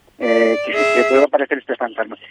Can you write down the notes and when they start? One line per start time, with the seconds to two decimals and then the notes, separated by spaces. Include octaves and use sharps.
0.23 D5
0.73 G#4 E5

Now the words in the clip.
Eh, que, que, puede aparecer este fantasma.